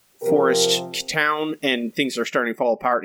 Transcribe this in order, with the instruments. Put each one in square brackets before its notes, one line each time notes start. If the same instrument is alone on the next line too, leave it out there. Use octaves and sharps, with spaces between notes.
[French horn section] C3 F3 C4 G4 A#4